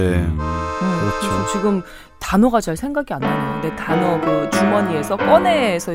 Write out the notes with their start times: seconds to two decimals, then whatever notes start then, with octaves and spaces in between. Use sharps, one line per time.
0.39 D#4 A4 C5
3.22 C#2 A3
3.88 G#2 D#3 E3 F#5
4.23 E4 C#5
4.52 G#2 F#3 G#3 E4
5.19 E2 G2 B4 C5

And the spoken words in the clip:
음. 음, 그렇죠. 그래서 지금 단어가 잘 생각이 안 나네요. 내 단어 그 주머니에서 꺼내서